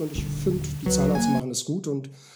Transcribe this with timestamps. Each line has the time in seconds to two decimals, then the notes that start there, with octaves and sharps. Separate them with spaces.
0.15 D#1 D3
0.86 C#2 F#3 B4
1.15 D#3 F#3 A#3 G#5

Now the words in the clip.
Und ich finde, die Zahnärzte machen es gut und